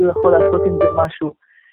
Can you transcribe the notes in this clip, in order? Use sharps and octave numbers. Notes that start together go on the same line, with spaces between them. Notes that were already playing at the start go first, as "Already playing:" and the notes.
A4
G4
A4
D5
D5